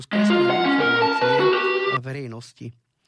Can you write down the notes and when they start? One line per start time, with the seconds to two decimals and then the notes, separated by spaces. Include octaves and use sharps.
0.13 G#3
0.30 F4
0.50 F#5
0.65 C#4
0.80 A#4
1.02 A5
1.22 B4
1.40 F#4
1.54 G4